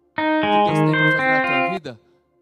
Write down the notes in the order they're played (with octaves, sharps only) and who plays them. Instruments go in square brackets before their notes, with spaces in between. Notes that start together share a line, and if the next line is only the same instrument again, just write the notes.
[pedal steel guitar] D#4
G#3
D#3
C5
C4
F4